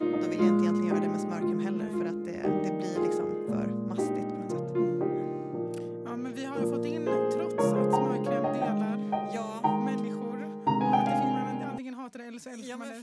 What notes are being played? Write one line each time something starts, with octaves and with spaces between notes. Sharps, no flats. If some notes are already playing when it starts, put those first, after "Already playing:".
Already playing: A#2 G3 A#3 D#4 F4
D#4
A#2 G#3 F4
D#4 G4
D#3 G#3 F4
F4
D#3 G3 A#3 D#4 G4
F4 G#4
A#2 G#3
D#4 G4
C#3 F3 A#3 F4
F4
D#4 G4
A#2 F3 A#3
A#2 F3 A#3
G#4 C5
C#3 F3 G#3 A#4 C#5
G#4 C5
G5 A#5
C#5 F5
D#5 G5
D#3 G#3 D#5 G5
D#5 G5
D#3 G#3 G5 A#5
C3 D#3 G#3 A#5
G#5
G5
F5 G#5